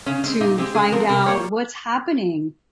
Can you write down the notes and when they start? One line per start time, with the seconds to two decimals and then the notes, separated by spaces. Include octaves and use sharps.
0.06 C#3 C#4
0.24 G#3 C4 C#4
0.41 A#2 D#4
0.58 G#3 C4 G4
0.74 C#3 G#4
0.92 F3 C4 A#4
1.09 C3 A#4
1.26 G3 A#3 C#5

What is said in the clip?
to find out what's happening,